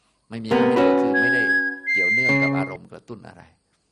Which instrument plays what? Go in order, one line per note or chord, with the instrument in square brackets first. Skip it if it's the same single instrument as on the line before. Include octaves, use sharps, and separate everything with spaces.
[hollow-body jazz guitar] C3 A#3 B3
C#4 F#4 B4
[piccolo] G#6
C7
[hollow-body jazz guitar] C#3